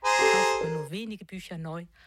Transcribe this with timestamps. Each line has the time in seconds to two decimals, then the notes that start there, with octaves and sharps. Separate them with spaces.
0.05 G#4 C5 A#5
0.19 G4 A4
0.61 A#4